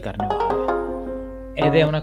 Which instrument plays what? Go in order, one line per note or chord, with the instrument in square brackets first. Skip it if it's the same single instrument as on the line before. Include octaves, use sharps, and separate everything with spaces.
[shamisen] F#4
G#4
A#4
[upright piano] C4 [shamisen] G#4 C5
[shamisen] F4 G#4
[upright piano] C4
C4
[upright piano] C#3 C#4 [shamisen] D#4 F#4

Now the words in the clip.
carnevale. Ed è una